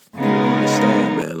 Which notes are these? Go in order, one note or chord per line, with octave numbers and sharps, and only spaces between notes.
C#3 G#3 B3 D#4 A#4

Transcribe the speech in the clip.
people don't understand, man.